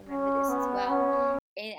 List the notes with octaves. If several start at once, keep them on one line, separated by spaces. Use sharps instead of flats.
C#4
B3
C#4